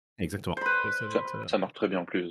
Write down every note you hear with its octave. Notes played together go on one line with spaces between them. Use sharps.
B4 C5 B5